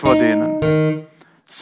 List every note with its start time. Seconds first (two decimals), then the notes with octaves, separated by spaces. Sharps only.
0.05 D#4
0.62 D#3